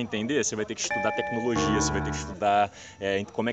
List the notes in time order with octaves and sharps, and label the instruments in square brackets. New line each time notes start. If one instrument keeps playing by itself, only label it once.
[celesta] D5 G#5 D7 [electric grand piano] A6
[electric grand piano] D2 [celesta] D#4 A#4 C#6
[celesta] B5